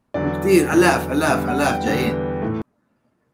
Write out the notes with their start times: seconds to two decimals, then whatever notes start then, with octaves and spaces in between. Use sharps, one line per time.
0.14 E2 D3 F#3 D5
0.71 E2 D3 F#3
1.28 E2 D3 G3 B3 E5
1.48 F#5
1.66 G5
1.85 E2 D3 G3 B3
2.42 A2 E3 A3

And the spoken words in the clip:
وكثير ألاف ألاف ألاف جايين.